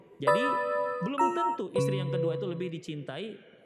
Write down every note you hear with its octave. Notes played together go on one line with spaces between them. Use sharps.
B4 D5 B5 D#6 E6 A6
F4 A#5 E6
C#3 B4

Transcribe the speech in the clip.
Jadi belum tentu istri yang kedua itu lebih dicintai